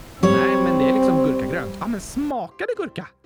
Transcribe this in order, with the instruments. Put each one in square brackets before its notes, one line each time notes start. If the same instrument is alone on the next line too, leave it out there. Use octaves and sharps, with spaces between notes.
[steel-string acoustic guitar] G3 C#5 [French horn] C4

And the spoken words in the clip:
Nej, men det är liksom gurkagrönt. Ja, men smakar det gurka?